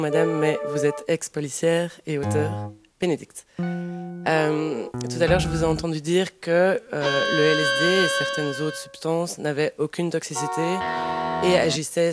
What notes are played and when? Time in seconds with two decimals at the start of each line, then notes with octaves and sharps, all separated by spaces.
0.09 A4 D5
2.23 G#2
3.59 F3 F#5
4.35 F4 G#4 B4
4.94 B2
5.27 G#1 D2 D#3 F#5 G5 E6
7.02 C#5 G6
10.35 F#4 A#4
10.81 E2